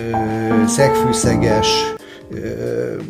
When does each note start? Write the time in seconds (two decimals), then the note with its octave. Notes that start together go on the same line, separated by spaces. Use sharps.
0.14 G5
0.51 A#3
0.80 A4
1.24 A#1
1.51 A4